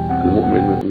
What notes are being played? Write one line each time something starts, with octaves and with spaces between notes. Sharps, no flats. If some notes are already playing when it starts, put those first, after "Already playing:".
Already playing: E2 B2 G3 G5 G#5
C4 F#5
G3
F#5
B2 G5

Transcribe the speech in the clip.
المؤمن